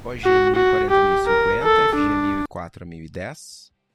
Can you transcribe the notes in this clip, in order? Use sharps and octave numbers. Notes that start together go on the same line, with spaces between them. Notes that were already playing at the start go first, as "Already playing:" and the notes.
F#4
F#4
G4
A#4
A4
D4